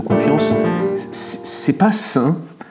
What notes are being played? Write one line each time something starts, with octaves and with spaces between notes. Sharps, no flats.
A#2 G3 A3 D4 G4
A3
A3
A#2 G3 A3 D4 G4
F3
G3